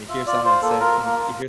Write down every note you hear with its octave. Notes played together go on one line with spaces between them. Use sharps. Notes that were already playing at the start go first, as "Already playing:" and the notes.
F4 E5
F4 D5
F4 C5
A#3 A4
F4 A#4
A#3
A#4
F4